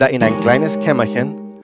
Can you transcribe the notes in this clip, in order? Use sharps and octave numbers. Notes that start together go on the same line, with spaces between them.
G#3 D#4 G4 A#4 C#5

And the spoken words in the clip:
er in ein kleines Kämmerchen